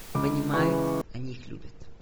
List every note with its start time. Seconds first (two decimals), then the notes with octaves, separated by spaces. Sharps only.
0.15 C#2 D6
0.53 C#3 E3 C#6